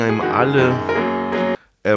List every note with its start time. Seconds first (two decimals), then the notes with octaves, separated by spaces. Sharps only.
0.09 G#4
0.21 F#2 D#3 G#3 F#4
0.40 G#4
0.58 F#2 D#3 G#3
0.89 A#4
0.95 F#2 F#3 A#3 G#4
1.32 F#3 A#3 G#4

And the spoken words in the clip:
einem alle, äh,